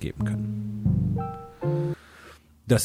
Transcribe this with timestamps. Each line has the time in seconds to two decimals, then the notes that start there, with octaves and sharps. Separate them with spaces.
0.20 A2 G#3
0.85 A#1 G2 B2 D3 F3 G3
1.16 A#4 G5 E6
1.61 D3 E3 F4 C5 A5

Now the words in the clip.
geben können. Das